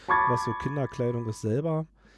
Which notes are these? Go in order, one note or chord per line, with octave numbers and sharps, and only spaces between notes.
A5 B5 C#6 D6 G#6 A6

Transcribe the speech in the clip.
was so Kinderkleidung ist, selber.